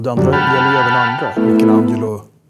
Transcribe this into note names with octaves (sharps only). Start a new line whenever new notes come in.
F#2 D3 F#3 G3
F#5 G5 A5 B5 F6
A3 B3 E4